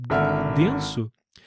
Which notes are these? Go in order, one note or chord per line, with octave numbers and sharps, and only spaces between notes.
G#1 D3 E5 F6